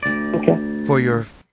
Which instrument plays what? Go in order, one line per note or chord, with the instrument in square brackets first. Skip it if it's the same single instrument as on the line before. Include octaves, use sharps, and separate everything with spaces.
[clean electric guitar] D2 D5